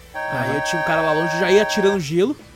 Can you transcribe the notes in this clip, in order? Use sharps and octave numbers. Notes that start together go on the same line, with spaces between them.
D#4 C#5 G5